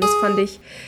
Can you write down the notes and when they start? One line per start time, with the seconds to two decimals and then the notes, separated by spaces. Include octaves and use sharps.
0.02 G#4